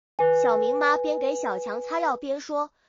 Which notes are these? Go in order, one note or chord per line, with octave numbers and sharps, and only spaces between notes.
B4 G#5